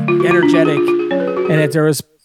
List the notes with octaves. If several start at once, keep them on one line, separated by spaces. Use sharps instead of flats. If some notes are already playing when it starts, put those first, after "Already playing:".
Already playing: D3 F#3 A3
F4
F#4
F4
D4
F4
G#4
F4
F4
G#4
F#3 C#4 C#5
B4
G#4
F#4
G#4
A4